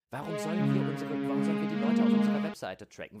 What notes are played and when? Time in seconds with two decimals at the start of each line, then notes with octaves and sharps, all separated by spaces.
0.20 G#3
0.57 C#3
1.33 G#3
1.70 A#3
2.06 G#3